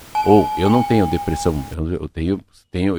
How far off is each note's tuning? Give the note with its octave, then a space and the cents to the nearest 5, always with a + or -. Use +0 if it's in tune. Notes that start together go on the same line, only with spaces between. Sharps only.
G#5 +45
G#5 -35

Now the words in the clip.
Ou, eu não tenho depressão, eu, eu tenho, tenho...